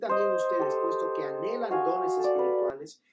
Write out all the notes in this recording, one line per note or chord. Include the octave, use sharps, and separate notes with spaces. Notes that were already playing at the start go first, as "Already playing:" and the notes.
C5 D#5
G4 A4
F#4 F5 G#5
A4 D5
B4